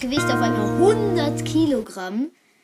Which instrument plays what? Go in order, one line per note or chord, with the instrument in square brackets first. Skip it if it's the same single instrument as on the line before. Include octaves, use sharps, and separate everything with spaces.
[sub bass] A#2 [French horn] A#3 [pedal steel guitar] D#4 [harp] F4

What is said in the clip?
Gewicht auf einmal 100 Kilogramm,